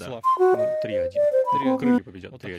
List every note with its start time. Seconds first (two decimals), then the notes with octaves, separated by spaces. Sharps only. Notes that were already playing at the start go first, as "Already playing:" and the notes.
0.24 C6
0.39 F#4
0.57 D#5
0.91 C5
1.15 D5
1.33 C5
1.46 B5
1.64 C4
1.82 B3